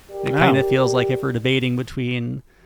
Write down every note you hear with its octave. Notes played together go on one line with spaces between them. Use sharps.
G4 A#4 D5